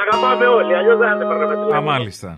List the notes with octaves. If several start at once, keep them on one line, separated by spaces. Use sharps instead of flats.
G#3 F#4 G#4 D#5 A#5